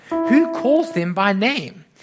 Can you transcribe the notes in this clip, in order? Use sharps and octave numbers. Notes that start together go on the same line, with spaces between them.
E4